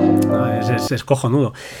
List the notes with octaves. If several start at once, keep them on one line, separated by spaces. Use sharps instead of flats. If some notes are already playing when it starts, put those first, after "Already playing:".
Already playing: G#2 F3 C4 D5
C5
D5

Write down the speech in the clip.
Es, es, es cojonudo.